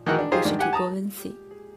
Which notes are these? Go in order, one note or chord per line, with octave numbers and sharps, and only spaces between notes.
D#3 E3 D#4 F#4 A#4 F#5
D4
D#4 F4 G4 G#4 C5
G#2 D#3 D4
G4 F#5 G#5
A5 A#5 D#6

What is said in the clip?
我是主播温 C，